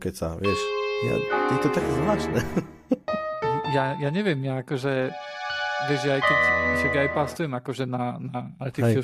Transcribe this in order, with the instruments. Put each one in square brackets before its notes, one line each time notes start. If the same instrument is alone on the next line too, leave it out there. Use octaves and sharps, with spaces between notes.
[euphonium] G#4 [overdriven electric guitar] C5 [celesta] C#6
[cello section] C4 D4 F#4 [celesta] G#5 D#6 F#6
[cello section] D#2 D3 E4
[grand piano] D#5
A4
A5
[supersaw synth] D5 F#5 G#5
[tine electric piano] F#6
[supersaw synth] E2 B3 [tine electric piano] D5 D#5 C6 [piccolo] B6
[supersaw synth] D#2 A#2 A3